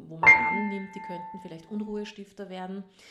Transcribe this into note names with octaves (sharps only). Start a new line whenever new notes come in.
A5 C7